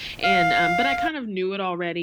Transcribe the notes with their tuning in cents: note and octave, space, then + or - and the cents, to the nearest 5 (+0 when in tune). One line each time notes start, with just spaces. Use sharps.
F5 +10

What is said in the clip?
and um, but I kind of knew it already.